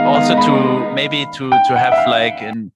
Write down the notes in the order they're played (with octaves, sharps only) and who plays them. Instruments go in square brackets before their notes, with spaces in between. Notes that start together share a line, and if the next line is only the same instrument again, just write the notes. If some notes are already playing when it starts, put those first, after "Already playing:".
Already playing: [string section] D#3 G#3 B3 D#4 [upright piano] F5
[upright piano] F5
B5
G5
F#5
E5
F5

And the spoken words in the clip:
Also to maybe to to have like an,